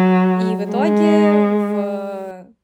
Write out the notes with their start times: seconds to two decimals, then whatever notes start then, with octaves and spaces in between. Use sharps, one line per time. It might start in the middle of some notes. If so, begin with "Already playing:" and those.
Already playing: F#3
0.72 G#3